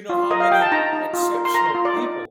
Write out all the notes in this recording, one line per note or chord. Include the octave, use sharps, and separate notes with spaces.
F4
A#4 D#5
F5
G4 G5
A5
D#4 A#5
D#4
F4
A#4
C6
A#4 A#5
C6
F4
D5
D#4